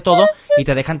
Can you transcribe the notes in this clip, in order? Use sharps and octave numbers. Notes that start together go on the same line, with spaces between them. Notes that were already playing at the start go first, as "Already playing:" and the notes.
F5
D#5
D5